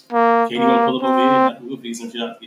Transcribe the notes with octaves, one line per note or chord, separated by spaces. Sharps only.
A#3
A#3
C4